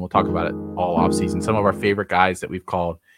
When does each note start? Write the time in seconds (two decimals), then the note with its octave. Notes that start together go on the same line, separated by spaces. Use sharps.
0.15 F2 D#3 G#3
0.97 F2 D#3 G#3